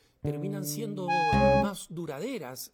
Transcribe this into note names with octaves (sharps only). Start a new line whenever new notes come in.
D3
G#5
C2 G#3 C#4